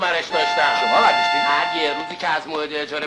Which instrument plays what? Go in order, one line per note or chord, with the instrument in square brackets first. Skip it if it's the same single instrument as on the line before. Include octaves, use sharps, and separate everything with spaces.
[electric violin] F5 A5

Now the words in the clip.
برش داشتم. شما برداشتین هر یه روزی که از مورد اجاره